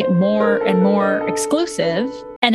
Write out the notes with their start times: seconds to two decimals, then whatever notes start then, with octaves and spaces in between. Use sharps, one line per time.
0.01 C5
0.21 C5
0.40 A#4
0.61 A4
0.81 B4
1.00 D#5
1.21 A4
1.82 B4